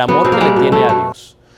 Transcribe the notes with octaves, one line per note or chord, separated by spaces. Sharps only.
F#3 B3
B2 C4
A#3
G3 G#3
B2
G3 A3
B2 A3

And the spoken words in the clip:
amor que le tiene a Dios.